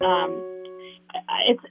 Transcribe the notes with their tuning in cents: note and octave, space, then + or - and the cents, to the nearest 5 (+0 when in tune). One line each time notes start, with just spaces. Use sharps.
F#4 +0 C#5 +0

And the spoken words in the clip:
um, it's,